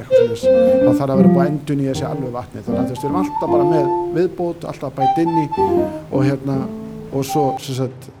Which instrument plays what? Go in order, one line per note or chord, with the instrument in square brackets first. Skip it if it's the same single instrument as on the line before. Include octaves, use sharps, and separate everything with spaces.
[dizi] C5
A#4
[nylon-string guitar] C4 [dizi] C5
[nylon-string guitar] A#3
C4
D4
G3
F3
D#3
A#3
[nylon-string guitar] C4 [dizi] D5
[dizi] A5
[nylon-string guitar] D4
[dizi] A5
A#5
[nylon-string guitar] F4 [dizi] A5
[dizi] G5
A5
A5
[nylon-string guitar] G4
F4
D#4
D4
A3
[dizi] G5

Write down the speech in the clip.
eitthvað svolítið, þá þarf að vera búið endun í að sjá alveg vatni, þannig að þú veist, við erum alltaf bara með viðbót, alltaf bæt inni og hérna, og svo sagt,